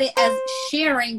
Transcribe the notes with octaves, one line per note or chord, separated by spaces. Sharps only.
C5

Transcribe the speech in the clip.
it as sharing